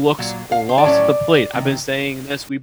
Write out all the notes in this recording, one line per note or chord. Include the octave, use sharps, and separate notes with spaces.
A#2 F#3
F5
C5
D5
A2 F#3 A3 C#4
C3 D#3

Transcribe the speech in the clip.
looks lost at the plate. I've been saying this. We've